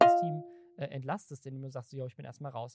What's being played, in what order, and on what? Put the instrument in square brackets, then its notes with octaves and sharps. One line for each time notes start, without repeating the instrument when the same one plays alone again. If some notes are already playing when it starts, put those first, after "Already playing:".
[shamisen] F4 D#5 F5